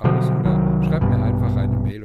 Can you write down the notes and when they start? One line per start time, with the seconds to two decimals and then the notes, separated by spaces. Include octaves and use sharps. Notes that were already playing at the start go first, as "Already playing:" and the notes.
0.04 B2 D3 F3 F#3
0.45 C2 D#3 F#3
1.01 A#1 G2 B2